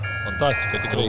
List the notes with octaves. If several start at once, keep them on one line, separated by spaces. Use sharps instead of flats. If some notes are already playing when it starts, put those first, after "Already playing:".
F6 G#6 A6 C#7 D7 F7
F6 G#6 A#6 C7 D7 D#7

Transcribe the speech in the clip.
Fantastika, tikrai.